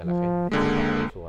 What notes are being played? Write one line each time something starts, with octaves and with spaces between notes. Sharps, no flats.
F3
C#2 D3 G#3 A#3